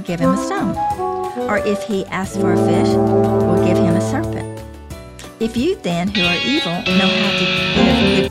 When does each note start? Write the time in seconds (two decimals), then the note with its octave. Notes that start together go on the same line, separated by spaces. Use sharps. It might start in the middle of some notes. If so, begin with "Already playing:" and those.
0.20 C4
0.35 E4
0.54 E4
0.75 G#5
0.97 F#4
1.35 B3
1.50 D5
2.33 A2 G3
6.16 C#4
6.87 D#2 F#3 E5
7.74 D2 A#3 C4
8.01 G3 C4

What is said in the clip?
give him a stone? Or if he asks for a fish, will give him a serpent? If you then, who are evil, know how to give good